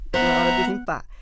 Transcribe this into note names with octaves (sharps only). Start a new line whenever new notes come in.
B3 C5 E5 F#5 A#5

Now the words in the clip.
na hora de limpar.